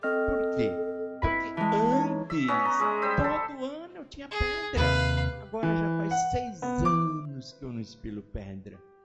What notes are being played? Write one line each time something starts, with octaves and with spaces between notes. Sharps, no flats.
C4 A4 D#5 F6
E4 B4 B5
E3 G#3 A5
D#4 C#5
E5
B3 C#4 D#5
A#5
G#3 E5
G3 C5 E5
A4
G#4
D#2 C3 B4 F5
E3
F#5
B3
D6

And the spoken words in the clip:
Por quê? Porque antes, todo ano eu tinha pedra. Agora já faz seis anos que eu não espilo pedra.